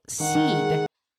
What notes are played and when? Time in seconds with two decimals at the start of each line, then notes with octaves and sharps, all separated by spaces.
0.20 D#3 F#5
0.35 D#3
0.50 G#3
0.65 G#3